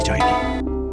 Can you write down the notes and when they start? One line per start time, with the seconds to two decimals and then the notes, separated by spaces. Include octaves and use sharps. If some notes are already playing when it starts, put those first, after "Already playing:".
Already playing: A4 C5 E5 A5
0.20 B3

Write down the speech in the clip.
जाएगी।